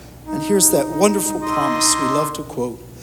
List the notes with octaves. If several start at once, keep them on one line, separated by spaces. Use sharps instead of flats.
D#4
D3 D#5 C6